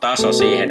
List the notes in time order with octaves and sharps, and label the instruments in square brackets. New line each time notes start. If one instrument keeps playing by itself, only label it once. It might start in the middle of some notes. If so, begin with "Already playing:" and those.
[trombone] B2 [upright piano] A3
[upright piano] G4